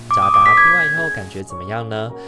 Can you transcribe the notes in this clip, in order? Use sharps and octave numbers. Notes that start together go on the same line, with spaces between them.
D6
D#6
D6
B6
G#6